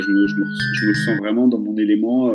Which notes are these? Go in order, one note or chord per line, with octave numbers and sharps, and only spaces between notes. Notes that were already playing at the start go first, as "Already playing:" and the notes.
Already playing: F#6
D#3 G#3
C3 G6 A6
G#6 A#6
D#3 G#3 G#6 A#6